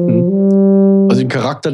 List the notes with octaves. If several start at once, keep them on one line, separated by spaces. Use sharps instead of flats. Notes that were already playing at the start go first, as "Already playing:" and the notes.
Already playing: F3
G3